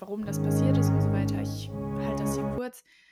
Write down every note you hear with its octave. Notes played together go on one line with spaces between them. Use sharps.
G#1 G#2 D#3 G#3 C#4
C#2 C#3 G#3 C#4